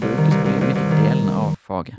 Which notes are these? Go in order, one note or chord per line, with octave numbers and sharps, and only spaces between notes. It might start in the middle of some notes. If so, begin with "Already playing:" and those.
C2
D#3
C2
C2
C2
C2
D#3